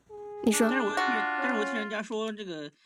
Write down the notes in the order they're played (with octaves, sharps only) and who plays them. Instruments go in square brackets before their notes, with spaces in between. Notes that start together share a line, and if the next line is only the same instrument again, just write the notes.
[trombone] G#4
[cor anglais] D4
[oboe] F4 [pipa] F#4
[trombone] C#4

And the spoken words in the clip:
你说，但是我听，但是我听人家说，这个